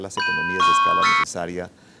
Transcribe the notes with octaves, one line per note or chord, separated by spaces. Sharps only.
B5 G6 D#7
C#6 F6 D#7 G7
C#6 E6 F6 A6 B6 C#7